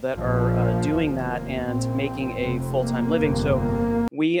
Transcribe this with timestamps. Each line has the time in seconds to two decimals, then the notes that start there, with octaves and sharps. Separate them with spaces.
0.15 A#1 A#2 F3
0.91 F1 D#2
1.28 A#3
1.66 A#1 A#2 C4
2.41 F1 F2 C3
2.79 A#3
3.17 G1 F2 C3
3.54 A#3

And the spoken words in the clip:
that are uh, doing that and making a full time living. So we